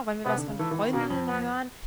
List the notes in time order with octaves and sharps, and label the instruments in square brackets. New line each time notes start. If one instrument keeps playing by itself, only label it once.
[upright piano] C3 [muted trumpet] B3
[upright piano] D3
C#3
[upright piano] E3 [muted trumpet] A3
[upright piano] E3
D#3
[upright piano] B2 [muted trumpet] A#3
[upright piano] F2
[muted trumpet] B3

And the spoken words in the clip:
Auch wenn wir was von Freundinnen hören,